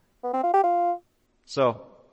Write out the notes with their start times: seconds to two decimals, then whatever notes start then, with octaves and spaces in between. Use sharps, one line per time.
0.23 B3
0.33 C4
0.43 F4
0.53 G4
0.64 F4